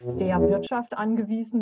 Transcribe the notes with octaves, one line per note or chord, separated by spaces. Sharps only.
B2
F2
G2
E2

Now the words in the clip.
der Wirtschaft angewiesen.